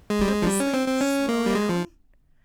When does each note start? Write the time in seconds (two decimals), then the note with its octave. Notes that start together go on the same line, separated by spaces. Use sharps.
0.10 G#3
0.21 G3
0.28 G#3
0.42 F3
0.47 G3
0.60 C#4
0.74 C4
0.88 C4
1.01 C#4
1.29 A#3
1.46 G3
1.55 G#3
1.69 F3